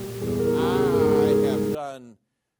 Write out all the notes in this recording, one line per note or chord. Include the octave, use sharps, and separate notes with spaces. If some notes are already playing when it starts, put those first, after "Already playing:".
Already playing: A#2 G3
E2 G#4
A#4
C#3 G4
G#4
G#2 A#4
A#4
G#4
G3 A#4
G#4